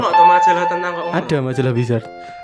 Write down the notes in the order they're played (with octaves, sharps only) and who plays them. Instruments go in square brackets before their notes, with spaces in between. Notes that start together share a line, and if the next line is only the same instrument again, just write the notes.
[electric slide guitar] A5